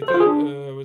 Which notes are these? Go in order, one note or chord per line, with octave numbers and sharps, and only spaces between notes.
A4
C5
F4
G#4
D4